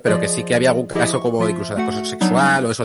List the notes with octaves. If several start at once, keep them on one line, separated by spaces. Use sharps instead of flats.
F3 F4 G#4 D5 D#5
F3 E4 G4 G#4 D#5 E5
C#6
F3 F4 E5
A3 F#4 F#5
F#3 G3 B3 D4 D#4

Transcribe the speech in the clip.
pero que sí que había algún caso como de incluso de acoso sexual o eso,